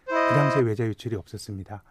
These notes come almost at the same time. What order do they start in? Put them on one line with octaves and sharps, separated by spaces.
C5 E4 D#5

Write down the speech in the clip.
그 당시에 외자 유출이 없었습니다.